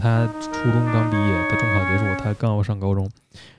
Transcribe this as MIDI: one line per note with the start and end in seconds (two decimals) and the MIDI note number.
0.14 0.33 63
0.33 1.75 63
0.52 0.77 70
0.86 1.03 62
1.13 2.38 73
1.79 2.24 61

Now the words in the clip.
他初中刚毕业，他中考结束，他刚要上高中。